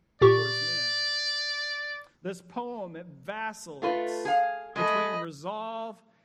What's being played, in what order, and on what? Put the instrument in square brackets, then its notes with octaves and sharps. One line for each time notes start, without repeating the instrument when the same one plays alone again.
[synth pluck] A#2 G4 C#6 [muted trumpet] D5
[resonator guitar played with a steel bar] A3 F4 B4
G#4 F5
[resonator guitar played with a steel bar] G#3 A3 [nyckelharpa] D#5 B5